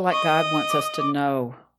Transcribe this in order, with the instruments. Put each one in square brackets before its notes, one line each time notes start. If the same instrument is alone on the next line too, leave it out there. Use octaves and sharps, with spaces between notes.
[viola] D#5 [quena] C#6
[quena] D#6
D6
D#6
D6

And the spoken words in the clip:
like God wants us to know